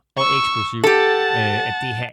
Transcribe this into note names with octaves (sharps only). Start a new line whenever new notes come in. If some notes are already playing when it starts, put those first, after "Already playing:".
C#6 E6
G4 A4 F#5 A5